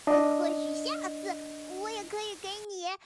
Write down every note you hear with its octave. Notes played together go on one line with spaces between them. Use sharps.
D4 D#5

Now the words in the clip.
或许下次我也可以给你